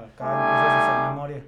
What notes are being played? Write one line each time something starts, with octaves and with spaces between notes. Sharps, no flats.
G3 A3 D#4 G#5 C6 D6